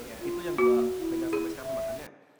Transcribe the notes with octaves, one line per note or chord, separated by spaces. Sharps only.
F4
A#3 F#4
E4
G#4
E5